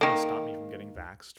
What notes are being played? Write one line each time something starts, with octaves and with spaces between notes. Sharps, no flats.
D#3 A#3